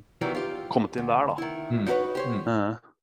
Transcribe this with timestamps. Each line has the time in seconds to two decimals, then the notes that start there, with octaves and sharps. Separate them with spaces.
0.21 D#3 E3 F#3 G3 B3
0.35 F4 G4
0.98 D2
1.38 D#3 E4
1.87 D#4 E4 F#4 G#4 B4 C#5
2.15 G4 C5 C#5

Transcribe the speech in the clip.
kommet inn der, da. Mm. Mm. Uh,